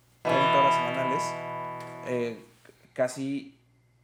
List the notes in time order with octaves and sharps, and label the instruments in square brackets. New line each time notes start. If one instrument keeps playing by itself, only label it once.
[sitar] B2 E3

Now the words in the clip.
30 horas semanales, eh, casi